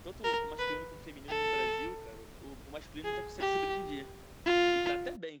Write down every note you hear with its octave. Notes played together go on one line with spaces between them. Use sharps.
A#4
B4
A4
G#4
G4
F4